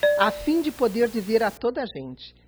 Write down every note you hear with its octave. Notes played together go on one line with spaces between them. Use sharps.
D5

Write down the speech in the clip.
a fim de poder dizer a toda a gente: